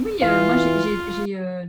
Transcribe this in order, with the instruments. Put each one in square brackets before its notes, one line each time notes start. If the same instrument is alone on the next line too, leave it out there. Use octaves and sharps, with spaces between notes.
[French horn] E3 [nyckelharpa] F4 [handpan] F5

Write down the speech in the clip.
oui, euh, moi j'ai,